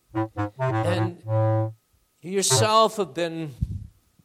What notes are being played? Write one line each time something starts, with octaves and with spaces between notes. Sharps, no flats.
A2
G#2
C3
A2
G#2
A2
A2
C3
A2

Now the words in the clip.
And you yourself have been